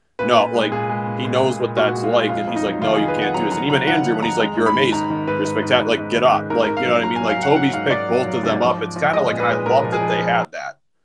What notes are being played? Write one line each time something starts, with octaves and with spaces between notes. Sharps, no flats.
A#2 B4
A#2
G#3
A#2 G#4
G#3
A#2
A#2
A#2
A#2
A#2 F#4
G#3
F4
G#3
F2 F4
F2
D#4
F#3
D#3 F4
G#4
D#3
B4
F2 F#5
F#3 A#5
D#3 A#5
F#3 A#5
D#3 F#5
D#3
F2 A#5
G#3 A#5
G#2
B5
D#3
G#2 A#5
D#3
G#2 B4
G#2
G#2
G#2
G#2
D#3
G#2
G#2 A#4
A#4
G#2
F5
F#3
F#3 A#5
G#5
F#3
F5
F#3 F#5
F#3 F#5
G#2 F5
G#2 D5
F#3
F#3
G#2
F3
F3
F3
G#3 D#5
A#2
B4
G#3
A#2 A#4
F3
G#4
F3
F3